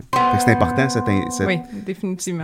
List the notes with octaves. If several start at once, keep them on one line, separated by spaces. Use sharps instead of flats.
B3 C5